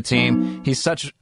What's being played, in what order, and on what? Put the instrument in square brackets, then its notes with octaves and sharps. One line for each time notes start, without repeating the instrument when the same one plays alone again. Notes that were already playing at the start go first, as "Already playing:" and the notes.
[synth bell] F#3 B3 D#4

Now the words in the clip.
team. He's such